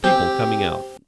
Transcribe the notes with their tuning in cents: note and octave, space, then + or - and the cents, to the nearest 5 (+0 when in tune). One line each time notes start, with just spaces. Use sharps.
C4 +0 G4 +0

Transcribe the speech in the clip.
people coming out